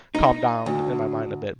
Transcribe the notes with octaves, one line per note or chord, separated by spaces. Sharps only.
D#4
D2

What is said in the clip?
calm down in my mind a bit.